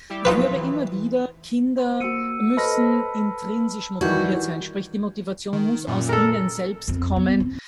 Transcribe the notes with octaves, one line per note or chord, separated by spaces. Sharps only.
G3 E4 G4
F3 F#3 D#4 F4 B4
E3
C5
A#3 F#4 E6 C#7 D#7
A4 B4 C5 D#5 A5 B5 F6 A#6
D#3 E3 G3 F#4 G6 G#6
D#3
F#2 A#2
A4 A#4
F2 C4
B3
G1 C4